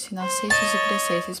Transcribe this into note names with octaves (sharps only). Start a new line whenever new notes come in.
C5
C#5 D#5 A5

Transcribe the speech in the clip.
se nascestes e crescestes,